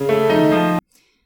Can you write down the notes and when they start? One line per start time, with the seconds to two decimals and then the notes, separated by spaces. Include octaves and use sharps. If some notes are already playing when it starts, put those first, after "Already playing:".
Already playing: C#3
0.09 A3
0.29 D#4
0.52 F3